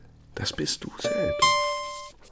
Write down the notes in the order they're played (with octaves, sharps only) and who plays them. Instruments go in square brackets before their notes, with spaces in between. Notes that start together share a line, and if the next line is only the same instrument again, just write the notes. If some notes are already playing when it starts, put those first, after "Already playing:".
[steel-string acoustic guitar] D5
[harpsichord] C6